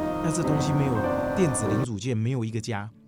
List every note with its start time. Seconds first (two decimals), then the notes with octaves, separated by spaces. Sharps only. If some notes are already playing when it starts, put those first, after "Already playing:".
Already playing: F2 D#3 G3 D#4 F4 D#5
0.42 G1 F2 C3 G3
0.95 C5
1.04 D4 D5
1.65 D#3 G3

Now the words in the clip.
那这东西没有电子零组件，没有一个家，